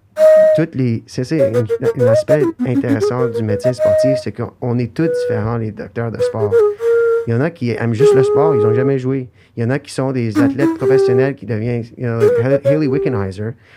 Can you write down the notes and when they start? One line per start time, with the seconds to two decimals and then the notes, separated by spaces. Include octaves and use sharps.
0.18 D#5
1.39 C#5
1.54 B4
1.69 A#4
1.84 A#4
2.00 B4
2.08 C#5
2.14 D#5
2.29 D#5
2.40 G4
2.44 E4
2.59 B3
2.74 C#4
2.88 C#4
3.00 G4
3.04 G#4
3.19 A#4
3.34 A#4
3.49 B4
3.64 D#5
3.79 D#5
4.99 B4
6.19 B4
6.39 G#4
6.51 A#4
6.60 G#4
6.80 A#4
7.99 G#4
8.12 G4
8.25 G#4
10.35 D#4
10.40 C#4
10.60 E4
10.80 G4
12.21 G#4
12.28 B4
12.36 A#4
12.50 C#5
12.65 C#5
12.81 G4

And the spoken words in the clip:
toutes les c'est un aspect intéressant du médecin sportif, c'est qu'on est tous différents les docteurs de sport. Il y en a qui aiment juste le sport, ils n'ont jamais joué. Il y en a qui sont des athlètes professionnels qui deviennent. You know, Ha- Haley Wickenheiser